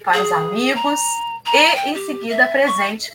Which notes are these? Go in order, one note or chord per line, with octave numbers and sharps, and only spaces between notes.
G#4
A#5
A#5
G5
G4
E5
C#6